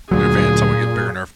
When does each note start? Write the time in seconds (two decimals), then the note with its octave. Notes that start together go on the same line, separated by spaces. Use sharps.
0.11 D2 A#2 F#3 G#4